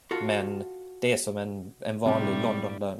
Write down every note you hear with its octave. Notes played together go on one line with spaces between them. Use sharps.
F4 F#4 A4
A2 C3 G3 G5